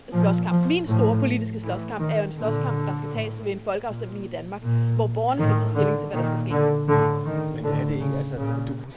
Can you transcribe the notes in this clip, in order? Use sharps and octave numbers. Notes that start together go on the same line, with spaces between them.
A#2 F3
F3
A2 F3
A2 E3
D#3
A#2 D3
A2
A#2
A#2
A2 D#3
D3
A#2 D#3
D3
A2 D3
D#3
A2 D3
C#3
A#2 C#3